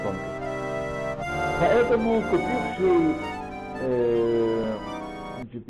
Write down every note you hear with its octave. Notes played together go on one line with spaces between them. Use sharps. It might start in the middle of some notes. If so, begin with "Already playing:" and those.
Already playing: C3 D#3 G3 E5
F5
E5
D#2 D3 F3 F5
G5
F#5
F5
F#5
F2 D3 G3 B3
A#5
A5
G#5
G5
A5
A5
A#5
C6
C#3 E3 G3 B3 D#4 B5
D6
C#6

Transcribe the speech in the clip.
тонкость. Поэтому купивший э, значит,